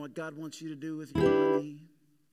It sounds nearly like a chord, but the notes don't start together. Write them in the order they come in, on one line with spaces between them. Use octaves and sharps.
E4 G#4 G4 B4 D4